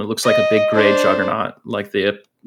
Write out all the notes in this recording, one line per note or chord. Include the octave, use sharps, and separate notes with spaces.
D#5
D4 C5